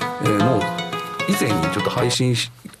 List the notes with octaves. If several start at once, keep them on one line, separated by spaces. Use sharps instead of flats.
B3
G#4
F3
B4
F#5
G#4
C#5
F#4
F#3
C#4
B4
B2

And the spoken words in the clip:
えー、もう以前にちょっと配信し